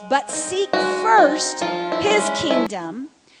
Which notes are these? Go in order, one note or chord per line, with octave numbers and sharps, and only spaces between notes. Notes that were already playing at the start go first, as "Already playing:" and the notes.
Already playing: G#3
C4 D#4
G#3 F#4
C4 D#4
F3 F4
E4
G#3 C#4
F3 E4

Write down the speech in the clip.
But seek first his kingdom